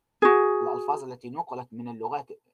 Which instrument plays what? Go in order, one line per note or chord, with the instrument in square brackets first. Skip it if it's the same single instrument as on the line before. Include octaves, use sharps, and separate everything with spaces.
[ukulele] F#4 G#4